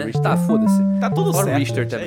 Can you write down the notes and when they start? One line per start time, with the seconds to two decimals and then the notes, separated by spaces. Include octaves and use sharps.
0.15 D3
0.32 F3
0.49 A3
0.66 G3
1.12 D3
1.17 E3
1.35 C#3
1.51 A#2
1.69 A#2